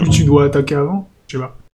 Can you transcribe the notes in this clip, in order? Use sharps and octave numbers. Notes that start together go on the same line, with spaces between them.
E2 A2 D#3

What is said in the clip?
plus, tu dois attaquer avant. Je sais pas.